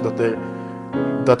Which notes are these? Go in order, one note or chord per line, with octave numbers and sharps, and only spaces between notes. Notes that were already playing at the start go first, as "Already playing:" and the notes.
Already playing: A#2 F#3 A#3 C4
A#2 F#3 A#3
C3 E3 G#3 B3 C#4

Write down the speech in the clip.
dat er, dat